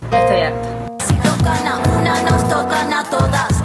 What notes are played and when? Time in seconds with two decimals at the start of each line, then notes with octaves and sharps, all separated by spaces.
0.12 A#3 C5 D#5
1.38 F#2 B3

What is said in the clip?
Estoy harta. Si tocan a una, nos tocan a todas.